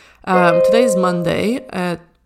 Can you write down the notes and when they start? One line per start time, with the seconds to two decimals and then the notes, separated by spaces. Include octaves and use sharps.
0.33 C5 D#5